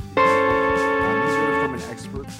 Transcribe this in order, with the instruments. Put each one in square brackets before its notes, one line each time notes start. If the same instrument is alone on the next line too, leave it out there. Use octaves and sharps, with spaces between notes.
[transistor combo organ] C#4 A4 [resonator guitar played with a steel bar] C5